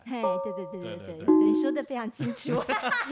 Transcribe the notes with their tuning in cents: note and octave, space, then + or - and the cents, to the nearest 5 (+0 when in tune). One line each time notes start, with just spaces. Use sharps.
C#5 -20 A#5 -25 D6 +5
D#4 +10 F#4 +0